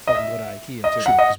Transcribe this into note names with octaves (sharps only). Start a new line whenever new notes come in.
D#5
E5
D#5
F#5
D#5